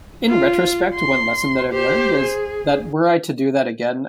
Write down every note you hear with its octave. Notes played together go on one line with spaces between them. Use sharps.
F4
C6
G4 C5
G#4